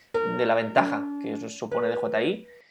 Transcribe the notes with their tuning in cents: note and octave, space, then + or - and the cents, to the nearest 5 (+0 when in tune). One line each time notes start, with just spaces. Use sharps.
A#4 -35
D4 -45
B4 -35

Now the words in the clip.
la ventaja que eso supone DJI